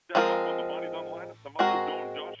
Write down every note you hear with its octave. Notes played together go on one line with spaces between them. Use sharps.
F3 G#3 C4 F#4 A#4
G#3 C4 F#4 A#4